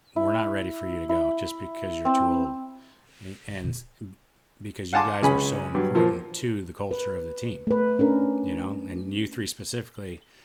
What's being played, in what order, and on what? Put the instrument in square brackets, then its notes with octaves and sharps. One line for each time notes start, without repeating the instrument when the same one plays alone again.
[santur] E4
E4
C4
[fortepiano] F5 F#5 G#5 A5 C6 D6
C#2 C#4 G#4 G#5 B5
G2 F#3
A#2 F3 A#3
[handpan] B4
A3 B4
C#4 D4 A#4